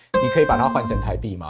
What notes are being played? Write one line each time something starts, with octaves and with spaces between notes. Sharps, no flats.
C5
A#3
A1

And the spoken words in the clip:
你可以把它换成台币嘛？